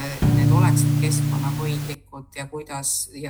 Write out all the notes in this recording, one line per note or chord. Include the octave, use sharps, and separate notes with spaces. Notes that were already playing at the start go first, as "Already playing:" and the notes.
A#2 D3